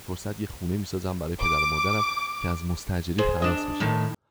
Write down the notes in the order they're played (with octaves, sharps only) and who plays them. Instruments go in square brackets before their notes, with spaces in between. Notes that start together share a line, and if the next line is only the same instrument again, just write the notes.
[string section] D6
[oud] G#4 C5
D4 D#5
A2 D#3 A4